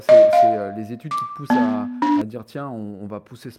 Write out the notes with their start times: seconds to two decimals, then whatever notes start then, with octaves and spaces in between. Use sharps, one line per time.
0.09 D#5
0.33 F5
1.11 D6
1.50 B3
2.02 D4